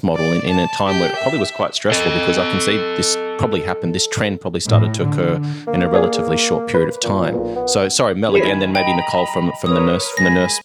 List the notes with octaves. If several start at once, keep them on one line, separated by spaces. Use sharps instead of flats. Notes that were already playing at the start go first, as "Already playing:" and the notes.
D5
A5
G4 G6
E5
A4 D#5
A2
D3
A#3
B3 D4 G#4
B4
A#2
B1 B2
B3
D#3 G#5 B5
D#5 G5 A#5 B5
A#4 B4 C#5 D#6
G#3 G#5 B5 A#6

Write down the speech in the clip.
model in, in a time where it probably was quite stressful? Because I can see this probably happened this trend probably started to occur in a relatively short period of time. So sorry Mel Yeah. again then maybe Nicole from from the nurse from the nurse